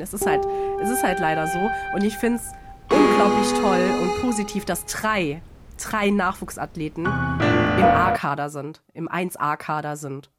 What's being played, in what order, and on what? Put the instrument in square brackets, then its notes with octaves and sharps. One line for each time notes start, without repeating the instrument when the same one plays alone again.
[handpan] G4
[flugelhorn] G5
[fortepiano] A#2 G3 G#3 [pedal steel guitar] B3 C#6 [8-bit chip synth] G#4 G#5
[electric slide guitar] E2 C3 G#5 [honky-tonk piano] C#6 F#6
[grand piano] E1 D4 [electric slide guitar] A2 [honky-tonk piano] F4 B6 E7
[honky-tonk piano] B3 A#4 [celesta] F5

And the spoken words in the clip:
Es ist halt, es ist halt leider ja. so. Und ich finde es unglaublich toll und positiv, dass drei, drei Nachwuchsathleten im A-Kader sind, im 1A-Kader sind.